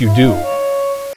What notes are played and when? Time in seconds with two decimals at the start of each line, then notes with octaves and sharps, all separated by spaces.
0.04 E4
0.14 F5
0.24 D#4
0.33 F5
0.43 C#5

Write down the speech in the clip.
you do.